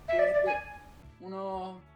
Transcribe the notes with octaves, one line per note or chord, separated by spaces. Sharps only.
E5
D5
D5
G#5